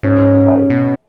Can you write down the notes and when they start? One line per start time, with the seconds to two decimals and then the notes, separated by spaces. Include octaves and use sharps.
0.03 G#2 C#4
0.70 B2